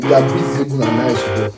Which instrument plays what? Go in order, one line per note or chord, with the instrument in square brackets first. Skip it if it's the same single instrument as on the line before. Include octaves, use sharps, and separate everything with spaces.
[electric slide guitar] C#4 F4 G#4 B4 C5
D3 D4 D#4
G4 A#4 C5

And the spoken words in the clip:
Their beats they good and nice bro.